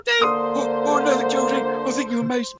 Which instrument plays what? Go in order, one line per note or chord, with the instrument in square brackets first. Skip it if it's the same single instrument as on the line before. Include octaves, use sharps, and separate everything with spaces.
[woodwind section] D3 [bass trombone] A#3 [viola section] C5 [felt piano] C6 D#6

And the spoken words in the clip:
Dave? "Oh, oh, nothing, Geraldine. I think you're amazing.